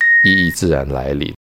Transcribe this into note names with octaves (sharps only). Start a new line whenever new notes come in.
A#6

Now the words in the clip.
意义自然来临。